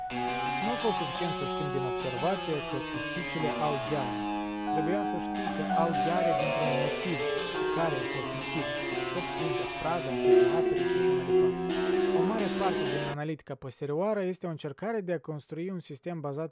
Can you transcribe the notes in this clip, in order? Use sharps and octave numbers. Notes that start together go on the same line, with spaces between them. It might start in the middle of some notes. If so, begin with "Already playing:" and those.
Already playing: F#5
B2
G#5
C3
G5
C#3
D3 G#5
F#3
F3
F#3
F3 A5
G#5
F#3 A5
F3
E3
D#3
D3
C#3
B2 G#5
A#2
A2
G#2
F#5
G5
G#2
G2 G5
F#2 F#5
G2 F#5
A2 E5
C#5
A#2 C5
B4
B2 A#4
C3 A4
C#3
D3 A4
G#4
F3 G4
G#4
D#3 F#4
D3 F4
C#3 E4
C3
C#3
D3
C#3
F4
C3 F#4
C#3
D3
C#3
C3
B2
F#4
A2 F4
F4
F2
F#4
F#4
F4
F#2 E4
F4
G2 F#4
F#4
F#2 G4
G2
G#2
A#2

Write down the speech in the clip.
Nu a fost suficient să știm din observație că pisicile au gheare. Trebuia să știi că au gheare dintr-un motiv și care a fost motivul. Să prindă prada, să se apere și așa mai departe. O mare parte din analitica posterioară este o încercare de a construi un sistem bazat